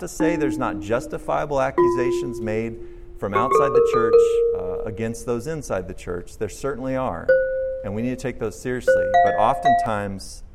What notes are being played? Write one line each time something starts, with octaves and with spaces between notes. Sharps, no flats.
D#4
F4
G4
G4
A4
A#4
A4
A#4
C5
C5
F5
D#5
F5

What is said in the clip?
to say there's not justifiable accusations made from outside the church uh, against those inside the church. There certainly are, and we need to take those seriously. But oftentimes,